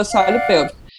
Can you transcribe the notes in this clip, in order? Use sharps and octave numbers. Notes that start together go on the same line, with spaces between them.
D5 F5 F#5 F#6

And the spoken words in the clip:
assoalho pélvico.